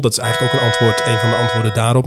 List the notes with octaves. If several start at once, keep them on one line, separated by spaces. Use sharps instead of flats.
B4 E5 F#5 G#6 A#6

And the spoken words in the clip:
Dat is eigenlijk ook een antwoord, een van de antwoorden daarop.